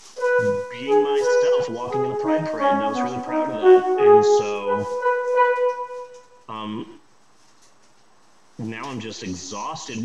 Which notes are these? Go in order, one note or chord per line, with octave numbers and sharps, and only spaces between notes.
B4
G#4
B4
G#4
D#4
C#4
B3
D#4
F#4
G#4
B4
B4
B4